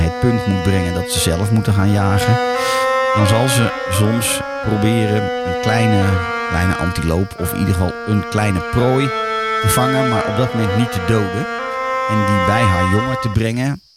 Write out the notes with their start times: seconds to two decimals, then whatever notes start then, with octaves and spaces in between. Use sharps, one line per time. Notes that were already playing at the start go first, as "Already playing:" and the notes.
Already playing: B3
1.17 A#3
1.86 B3
2.21 B3
2.56 C4
3.19 D4
3.24 C#4
3.47 C#4
3.61 B3
3.71 C4
3.94 D4
4.06 C#4
4.16 C4
4.28 C#4
4.64 B3
6.03 A#3
7.38 A3
7.42 A#3
8.81 A3
10.21 A#3
10.30 B3
10.40 A#3
10.50 B3
10.60 A#3
10.69 B3
10.80 A#3
10.89 B3
10.99 A#3
11.59 C4
12.98 C4